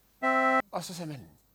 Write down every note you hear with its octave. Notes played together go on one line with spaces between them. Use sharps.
C4 E5